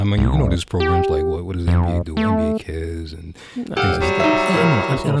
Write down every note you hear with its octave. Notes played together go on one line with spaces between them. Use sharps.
C2
G4
F2
A3
G4 A4 F5 F#5
F#3 G3
D#4 E5
E4 A#4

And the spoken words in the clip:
I mean, you know, there's programs like what? What does the NBA do? NBA Kids and nah, Things that's, that- that's, I, I know, I, that's I for